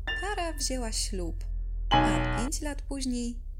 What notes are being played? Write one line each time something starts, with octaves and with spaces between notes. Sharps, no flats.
A6 F7
B1 G#5 F#7